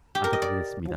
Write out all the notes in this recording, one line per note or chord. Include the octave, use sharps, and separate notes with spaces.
G4
A#4
D#5
D5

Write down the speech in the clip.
안타깝게 됐습니다.